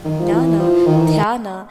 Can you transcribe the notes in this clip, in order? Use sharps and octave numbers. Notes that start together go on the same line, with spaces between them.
D#3
F3
E3
F3
D#3
E3
D#3